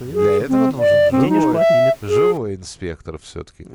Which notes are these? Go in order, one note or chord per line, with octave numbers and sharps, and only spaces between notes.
G#4
C4
D5
C4
D#4
E5
G#4